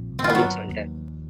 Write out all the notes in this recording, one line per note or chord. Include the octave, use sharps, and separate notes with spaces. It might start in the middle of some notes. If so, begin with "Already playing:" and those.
C4
F4
B3
F#3